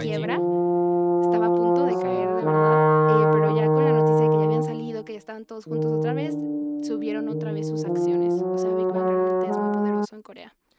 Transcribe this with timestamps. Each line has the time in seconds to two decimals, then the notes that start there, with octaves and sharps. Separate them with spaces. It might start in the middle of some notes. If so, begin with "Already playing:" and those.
Already playing: D#3
0.25 F3
1.87 F#3
2.42 D#3
3.50 D#3
5.67 D#3
6.22 D3
7.30 D#3
7.85 F3
8.38 F#3
8.92 F#3
9.47 G#3